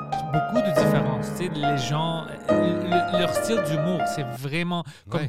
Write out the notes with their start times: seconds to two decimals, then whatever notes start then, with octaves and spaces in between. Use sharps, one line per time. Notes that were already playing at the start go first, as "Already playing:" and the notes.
Already playing: D2 D#6
0.12 G5
0.34 F5
0.56 D#5
0.76 D#2 D3 G#3 B3 D4 D#5
1.63 F5
2.49 G#2 F3 B3 D#5
2.92 F5
3.14 D#5
3.35 D5
3.57 D5
3.77 D#5
4.00 F5